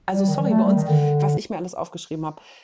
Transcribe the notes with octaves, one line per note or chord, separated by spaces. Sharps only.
G3
D#3
F3
G3
A3
G3
D#3
D3